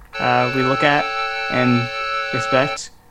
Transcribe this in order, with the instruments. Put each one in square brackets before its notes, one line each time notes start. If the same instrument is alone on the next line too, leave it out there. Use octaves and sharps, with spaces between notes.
[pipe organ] A4 C#5 G5 A5 E6 F#6